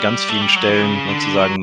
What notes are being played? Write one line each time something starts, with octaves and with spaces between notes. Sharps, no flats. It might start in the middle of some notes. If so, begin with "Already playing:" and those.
Already playing: G3
A3
G3
F#3
E3
C#3
D3
F#3